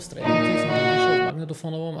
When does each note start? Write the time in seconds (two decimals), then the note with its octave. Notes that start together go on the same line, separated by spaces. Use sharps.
0.22 A#2 D#4
0.68 A#2 F#4